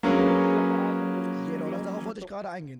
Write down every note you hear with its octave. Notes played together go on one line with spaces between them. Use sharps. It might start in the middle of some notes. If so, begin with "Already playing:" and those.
F#3 A#3 C#4 G#4 B4